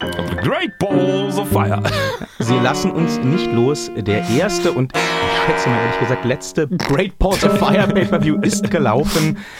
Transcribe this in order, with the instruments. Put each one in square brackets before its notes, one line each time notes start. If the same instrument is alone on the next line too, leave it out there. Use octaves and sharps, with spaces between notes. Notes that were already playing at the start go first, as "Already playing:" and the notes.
[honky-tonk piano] F2 G6 F#7
A6
C#3 G3 D4
[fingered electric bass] G#2 [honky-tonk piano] G3
[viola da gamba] D3 F#3 F#4
D#3 A#3
F4
F3 F4
F4
[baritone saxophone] F#2 [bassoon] A#2 [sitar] E3 F3 A#3
[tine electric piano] G3 G#3 E6